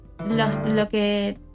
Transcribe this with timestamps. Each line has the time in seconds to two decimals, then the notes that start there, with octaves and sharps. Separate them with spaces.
0.19 E3
0.30 D3
0.41 A2
0.52 G2
0.63 A2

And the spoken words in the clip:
lo que